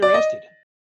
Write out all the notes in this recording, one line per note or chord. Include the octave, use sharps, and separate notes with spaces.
D5
D#5